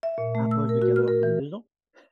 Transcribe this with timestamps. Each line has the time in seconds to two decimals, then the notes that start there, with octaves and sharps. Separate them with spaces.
0.03 E5
0.18 A#2
0.35 A3
0.51 E6
0.69 A#4
0.82 F#4
0.96 F6
1.08 A#4
1.23 E3